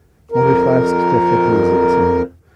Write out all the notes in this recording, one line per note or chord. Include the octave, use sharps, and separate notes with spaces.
F2 A#4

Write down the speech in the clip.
On veut faire ce qui te fait plaisir, Seigneur.